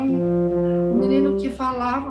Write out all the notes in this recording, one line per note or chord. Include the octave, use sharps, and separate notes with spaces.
F3
F3
G3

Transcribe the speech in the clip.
um, um menino que falava